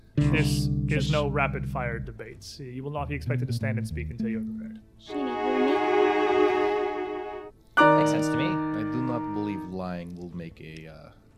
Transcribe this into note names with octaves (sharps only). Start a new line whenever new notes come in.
C2 D3
D#1
B2
A#2
A2
D#2
A3
D#4 F#4 G#4
D#3 D5 A#5 D6 F#6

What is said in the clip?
this is no rapid fire debates. You will not be expected to stand and speak until you are prepared. Sheeny, you and me. That Makes sense to me. I do not believe lying will make a uh,